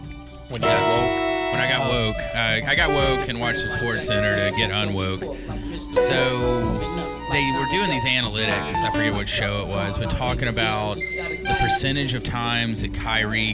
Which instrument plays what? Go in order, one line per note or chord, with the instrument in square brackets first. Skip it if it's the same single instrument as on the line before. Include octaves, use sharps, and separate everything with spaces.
[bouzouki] E4 A#4 [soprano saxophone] F#4 [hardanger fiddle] E5
[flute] G4
G#6
D#5
A#5
[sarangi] F#4 [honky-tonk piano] B4
[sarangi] E4
G#4
A#5
[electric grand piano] A3
D2
A5
D4
[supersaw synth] C7
G5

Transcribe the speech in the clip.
When you Yes. woke. When I got woke, I got woke and watched the Sports Center to get unwoke. So they were doing these analytics. I forget what show it was, but talking about the percentage of times that Kyrie